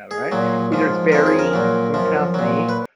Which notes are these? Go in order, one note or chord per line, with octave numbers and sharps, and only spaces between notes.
G#4
A#2 F#3
G#2 F3
F2 C#3 F3 A#4
G#4
A#4
A#2 F#3
F#2 F3
A#2 F#3
B4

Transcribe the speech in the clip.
of it right? Either it's berry and we pronouncing the e